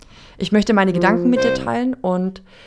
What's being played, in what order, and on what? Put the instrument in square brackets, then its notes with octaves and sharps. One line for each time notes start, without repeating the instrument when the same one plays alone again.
[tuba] F3
[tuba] C2 [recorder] C5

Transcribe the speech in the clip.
Ich möchte meine Gedanken mit dir teilen und